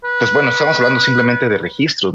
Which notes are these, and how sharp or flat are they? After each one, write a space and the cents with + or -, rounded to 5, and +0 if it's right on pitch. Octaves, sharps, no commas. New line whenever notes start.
B4 -20